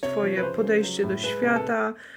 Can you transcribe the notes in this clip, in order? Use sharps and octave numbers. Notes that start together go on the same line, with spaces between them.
C3 C#5
F3
B4
C#3 C5
C#3
F#3
A2
G#3 B4
C3
A4